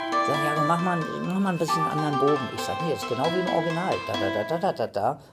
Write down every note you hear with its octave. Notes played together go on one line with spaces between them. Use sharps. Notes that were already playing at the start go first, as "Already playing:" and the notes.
Already playing: E4 G5 C6
D5
E4
D5
C5
C5
C5
C5
G4 A5 D6
G4
G5 C6
G4
E5 A5
C5
C5 G5
C5
C5 E5
E4
E4
C5
C5
E4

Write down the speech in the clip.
Sagen, ja, mach mal, mach mal ein bisschen einen anderen Bogen. Ich sage, nee, ist genau wie im Original. Da, da, da, da, da, da, da.